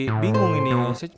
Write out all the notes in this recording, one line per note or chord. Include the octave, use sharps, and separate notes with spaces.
A2
C5
B2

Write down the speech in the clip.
bingung ini. Saya